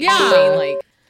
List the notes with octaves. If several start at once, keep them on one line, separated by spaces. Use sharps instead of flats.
C6
G4
C#5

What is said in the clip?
You know I Yeah. mean? Like